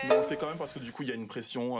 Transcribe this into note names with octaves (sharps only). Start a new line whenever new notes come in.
A4 D#5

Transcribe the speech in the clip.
Mais on le fait quand même parce que du coup il y a une pression